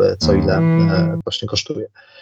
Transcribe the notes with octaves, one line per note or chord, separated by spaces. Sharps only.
D#2
E3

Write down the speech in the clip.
co ile właśnie kosztuje.